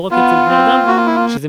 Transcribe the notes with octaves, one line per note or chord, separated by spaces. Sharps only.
B3 F4
C4
A#3 F#4
F4
E4
F4